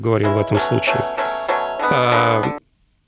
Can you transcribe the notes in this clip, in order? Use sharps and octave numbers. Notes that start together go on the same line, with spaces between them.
E3 G#3 C#4 E4
B2 F#3 A3 C#4
B2 F#3 A3 C#4
B2 F#3 A3 C#4
B2 F#3 A3 C#4
D3 G#3 B3
D3 G#3 B3
D3